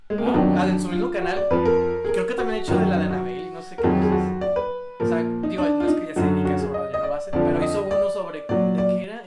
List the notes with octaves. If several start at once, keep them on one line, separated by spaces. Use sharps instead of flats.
G#3
A#3
B3
F2 D#3 F#3 D4
F4
F#4
D5
F2 F3 B4
A#4
G#4
A#4
F#4
F#2 D#3 F#3
D#4
F#4
A#4
F2 D#3 F#3 G#4
G#4
F#4
D5
B4
A#2 F3 A#4
D#4
D4
F4
D#4
F#2 D3 F#3
F#4
G#4
D#5
D#5
D5
F2 D3 F3 D5
D#5
D5
A#2 F#3 D5
D5